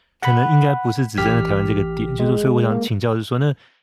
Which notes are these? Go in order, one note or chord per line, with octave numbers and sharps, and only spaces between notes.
F#5 B5
A1 G4 F6 B6
G#3
A#3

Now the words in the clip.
可能应该不是只针对台湾这个点，就是，所以我想请教是说，那